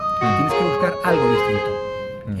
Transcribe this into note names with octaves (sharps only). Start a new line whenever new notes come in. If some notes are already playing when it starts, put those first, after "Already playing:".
Already playing: D#5
F#4
F4 G#4 A#4 C#5
C#5
D#4 F#4 G#4 A#4
C5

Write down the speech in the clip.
que Mm. tienes que buscar algo distinto. Mm.